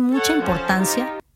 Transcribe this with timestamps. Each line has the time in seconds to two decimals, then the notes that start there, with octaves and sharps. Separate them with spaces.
0.13 A4 C#5 F#5
0.41 F3 C#4 C5 A5
0.76 D#4 F4 G4